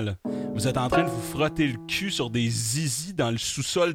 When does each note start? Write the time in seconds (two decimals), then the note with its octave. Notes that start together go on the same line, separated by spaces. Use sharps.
0.25 G#2 B2 D3
0.92 E3 F4 F#4 C#5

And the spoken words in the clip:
Là. Vous êtes en train de vous frotter le cul sur des zizis dans le sous-sol